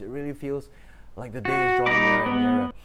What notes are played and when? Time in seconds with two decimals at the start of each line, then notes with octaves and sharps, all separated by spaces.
1.45 F#4
1.86 G3 D#4 D#5 B5 D6
2.26 B3